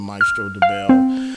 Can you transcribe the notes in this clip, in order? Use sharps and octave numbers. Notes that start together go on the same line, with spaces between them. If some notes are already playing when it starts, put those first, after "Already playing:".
F6
F5
C4